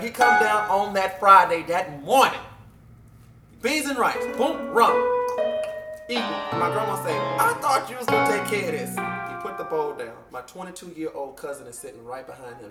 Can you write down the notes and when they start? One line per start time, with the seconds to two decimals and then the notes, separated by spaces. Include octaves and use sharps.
0.21 G#4 F#5
4.15 B4
4.28 C#4
4.54 C#4
4.88 B4
5.38 D#5
6.16 G#3 D4 F#5 G5 A#5
6.52 C3 F#4 A4
7.09 G#2 E3 A#3 C#4 C5
8.08 B1 C#4 F#5
8.97 F4 G4 G5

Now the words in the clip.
He come down on that Friday that morning. Beans and rice, boom, rum, eating. And my grandma say, I thought you was gonna take care of this. He put the bowl down. My 22 year old cousin is sitting right behind him.